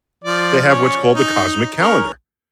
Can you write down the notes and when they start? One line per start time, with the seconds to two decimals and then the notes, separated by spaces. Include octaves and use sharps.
0.25 F3 D5
0.68 C#4 C#5
1.15 D#4
1.79 C#4 A#4 C#5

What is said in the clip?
They have what's called the cosmic calendar.